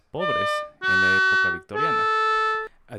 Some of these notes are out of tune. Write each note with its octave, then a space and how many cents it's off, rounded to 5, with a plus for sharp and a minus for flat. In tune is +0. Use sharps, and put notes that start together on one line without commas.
D5 +35
F#4 +40
A4 -10